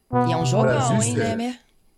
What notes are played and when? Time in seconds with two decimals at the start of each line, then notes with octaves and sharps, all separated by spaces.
0.13 B2 B3
0.41 C3
0.55 A3
0.69 C3
0.77 B2
0.84 C3
0.97 A2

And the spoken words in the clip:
E é um jogão, Brasil hein, Nemer?